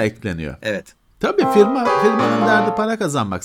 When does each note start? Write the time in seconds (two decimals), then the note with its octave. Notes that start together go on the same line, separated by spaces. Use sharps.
1.40 C4 A#4 E5
1.59 B4 D#5
1.85 G4 G#4 A#4 B4 C#5 D#5
2.19 A#2 G#3 D4
2.41 F4 A4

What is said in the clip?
geri- ekleniyor. Evet. Tabii firma firmanın derdi para kazanmak.